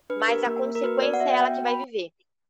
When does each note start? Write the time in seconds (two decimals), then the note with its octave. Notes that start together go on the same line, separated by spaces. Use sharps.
0.10 D4 B4
0.28 G4 A#4
0.47 A#3
0.65 A#3
0.75 A#4
0.83 F#4 B4
1.02 B3 D5
1.14 F#5
1.20 F#4 E5
1.39 B3 G5
1.58 F#4
1.68 B5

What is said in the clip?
Mas a consequência é ela que vai viver.